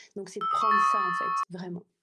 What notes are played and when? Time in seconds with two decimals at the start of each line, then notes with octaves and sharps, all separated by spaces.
0.41 E6
0.51 D#6
0.61 C#6
0.71 A6
0.81 D#6